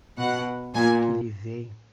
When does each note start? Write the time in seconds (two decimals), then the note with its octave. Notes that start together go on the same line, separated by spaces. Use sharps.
0.18 B2 F#5
0.74 A#2 G#5